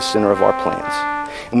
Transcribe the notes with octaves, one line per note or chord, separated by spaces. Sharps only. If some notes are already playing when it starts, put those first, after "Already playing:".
Already playing: C4
C4
D4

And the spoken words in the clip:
center of our plans. And